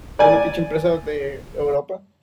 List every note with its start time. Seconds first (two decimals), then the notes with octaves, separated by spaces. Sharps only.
0.19 D5 G#5